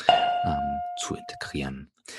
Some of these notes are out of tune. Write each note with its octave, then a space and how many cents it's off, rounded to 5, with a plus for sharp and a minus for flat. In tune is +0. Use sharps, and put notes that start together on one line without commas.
F5 +30